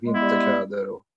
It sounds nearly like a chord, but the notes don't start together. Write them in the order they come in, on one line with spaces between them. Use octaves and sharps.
G#3 B3 E4 G3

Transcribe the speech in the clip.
vinterkläder och